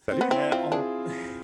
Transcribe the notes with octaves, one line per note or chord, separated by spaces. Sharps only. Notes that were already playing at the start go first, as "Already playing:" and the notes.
C4
B3
C4 E4
C4 F4
D4 G#4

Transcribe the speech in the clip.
Salut! Euh, on...